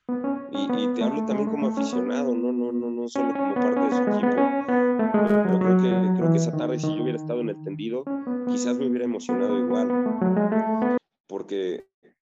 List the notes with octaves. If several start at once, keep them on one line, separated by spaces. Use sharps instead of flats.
B3
C#4
C#4
B3
A3
G#3
A3
A3
C#4
B3
C#4
C#4
B3
C#4
B3
G#3
B3
C#4
B3
A3
G#3
G#3
F#3
F#3
F#3
E3
D#3
D#3
C#4
B3
B3
B3
B3
B3
B3
A3
F#3
G#3
A3
B3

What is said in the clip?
y, te hablo también como aficionado, ¿no? No, no, no solo como parte de su equipo, pero, creo, que, creo que esa tarde, si yo hubiera estado en el tendido, quizás me hubiera emocionado igual, porque,